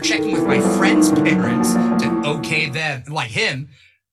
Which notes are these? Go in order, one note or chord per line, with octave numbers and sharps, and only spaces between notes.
D#3 E4
D#3 A4
E3 B3
G3
F#3 A4
F3 B3
E3 D#4
D#3 D#4
D3 D#4
D#3 F#3
F3 A#3
F#3 A#3
F3 A#3
F3 A3
E4